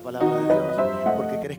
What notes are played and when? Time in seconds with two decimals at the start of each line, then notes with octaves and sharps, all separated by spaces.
0.20 D#3 D#4 F#4
0.49 F#3 B4 D#5
0.69 D#5
0.77 G2 C5 E5
1.06 A3 D#5 F#5